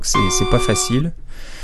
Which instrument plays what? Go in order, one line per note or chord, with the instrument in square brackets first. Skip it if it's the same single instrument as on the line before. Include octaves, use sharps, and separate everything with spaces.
[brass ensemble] F#4 [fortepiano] C6 [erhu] D6